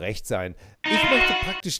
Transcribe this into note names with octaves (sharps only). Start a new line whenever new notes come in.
D#4
E4
F4
F#4